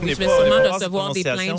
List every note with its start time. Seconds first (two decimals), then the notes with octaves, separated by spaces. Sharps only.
0.21 C5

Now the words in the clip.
Oui, je vais pas, sûrement recevoir des plaintes.